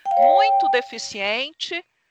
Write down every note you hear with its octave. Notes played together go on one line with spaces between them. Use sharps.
G5
F5
C#5
G5